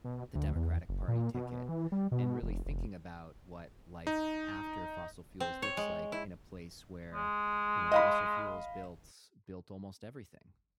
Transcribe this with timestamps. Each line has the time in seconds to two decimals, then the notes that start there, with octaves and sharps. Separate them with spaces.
0.05 B2
0.35 D2
0.56 E2
0.89 F#1
1.08 A#2
1.34 B2
1.69 E3
1.92 G3
2.12 B2
2.42 F1
2.66 F1
4.07 D#4
5.40 C4
5.62 C#5
5.77 G#3
6.12 E4
7.14 G#3
7.92 D#5 F5 B5